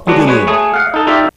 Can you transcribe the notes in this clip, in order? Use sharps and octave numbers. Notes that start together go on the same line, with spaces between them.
F#3 G#3 B3 D4 F#4
G#3 B4 C#5
A3 G#4
F5 F#5
D#4 A4
D#4 F4 G4 D5 E5